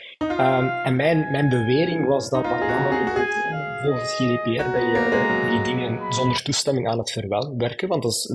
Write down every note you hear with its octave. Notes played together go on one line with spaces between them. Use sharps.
D#4
F4 F5
G#5
D#4
F4 A#5
G#4
F#4
G#4
F#4
G#4 G#5
F5
D#5
F#4 A#5
B3
A#3
G#3
F#3
B5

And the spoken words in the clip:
Um, en mijn, mijn bewering was dan van, ja, maar je bent, volgens GDPR ben je uh, die dingen zonder toestemming aan het verwerken, want dat is